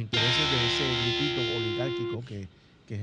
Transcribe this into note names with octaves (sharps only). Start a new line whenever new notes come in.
F4 D#5